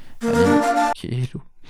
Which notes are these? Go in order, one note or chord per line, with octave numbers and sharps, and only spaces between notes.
A#3
A#3
D4
F5
A5